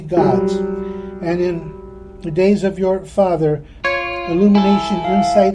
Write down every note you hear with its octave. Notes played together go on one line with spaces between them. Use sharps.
F#3 G3
F4 C#5 C#6
E4 A4 G#5
F5